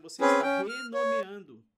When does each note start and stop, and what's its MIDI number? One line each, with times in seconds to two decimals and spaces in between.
0.21 0.41 60
0.21 0.41 61
0.21 0.41 68
0.21 0.41 71
0.43 0.61 61
0.43 0.61 79
0.69 0.86 89
0.94 1.20 73